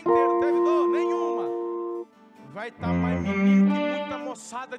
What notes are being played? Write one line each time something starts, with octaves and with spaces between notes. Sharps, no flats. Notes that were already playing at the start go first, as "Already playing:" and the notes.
F4 A#4
F2
G3
D4